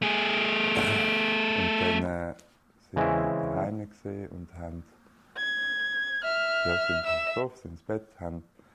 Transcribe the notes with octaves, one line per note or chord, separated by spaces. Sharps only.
A3 G#4
C#3 E3 G#3 C4 C#4 E4
G#6
E5 F6
E5 E6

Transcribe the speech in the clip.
und dann äh, sind wir daheim gesehen und haben ja, sind geschlafen, sind ins Bett haben,